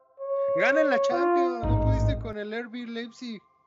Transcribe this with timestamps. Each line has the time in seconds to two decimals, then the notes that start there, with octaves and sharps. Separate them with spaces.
0.20 C#5
1.12 F4
1.63 A1 G#2 D#4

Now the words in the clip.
Gana en la Champions. No pudiste con el RB Leipzig.